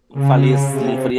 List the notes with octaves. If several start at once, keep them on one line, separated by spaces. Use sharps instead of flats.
C#3
C3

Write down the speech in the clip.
Eu falei assim, eu falei,